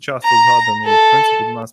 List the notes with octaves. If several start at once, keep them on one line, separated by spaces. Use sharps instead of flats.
A#5
A4